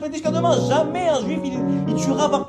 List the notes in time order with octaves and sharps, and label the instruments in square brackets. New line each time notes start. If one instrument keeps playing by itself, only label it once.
[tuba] B2 [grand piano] F#3
[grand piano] C#3
E2
F#3
[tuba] F#2 [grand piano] D3
[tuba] F2 [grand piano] D#4
[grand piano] G3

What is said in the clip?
prêter jusqu'à demain. Jamais un juif, il, tuera par